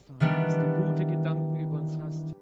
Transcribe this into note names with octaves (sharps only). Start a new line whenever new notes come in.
D#3 E3 G3 B3 D4